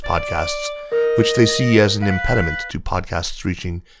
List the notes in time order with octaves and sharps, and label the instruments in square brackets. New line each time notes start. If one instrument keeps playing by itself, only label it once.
[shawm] D5 [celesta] A6
[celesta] A#4 [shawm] D#5
[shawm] B4 [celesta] F5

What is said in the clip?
podcasts, which they see as an impediment to podcasts reaching